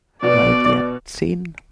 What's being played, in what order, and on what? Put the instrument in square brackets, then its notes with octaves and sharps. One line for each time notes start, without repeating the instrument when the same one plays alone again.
[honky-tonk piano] B2 B3 F#4 [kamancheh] D5